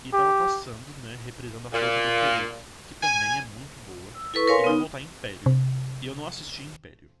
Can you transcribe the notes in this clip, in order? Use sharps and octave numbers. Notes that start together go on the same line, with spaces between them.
G4
A#2
G#5
E6
E4 A4 B4 C#6
A#4 B4 C#5 F5 G#5 C6
B3 D#4
C3